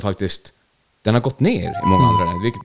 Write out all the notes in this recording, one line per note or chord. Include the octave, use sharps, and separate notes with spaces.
G5
F5
B5